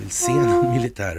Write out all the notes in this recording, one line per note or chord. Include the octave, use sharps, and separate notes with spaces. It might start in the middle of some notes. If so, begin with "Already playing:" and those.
F4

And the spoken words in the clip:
vill se någon militär